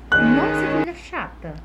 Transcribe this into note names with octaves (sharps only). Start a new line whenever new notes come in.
D#3 G#3 C#4 F#6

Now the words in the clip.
Nossa, que mulher chata.